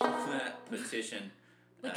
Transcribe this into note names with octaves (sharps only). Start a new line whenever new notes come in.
B3 D#4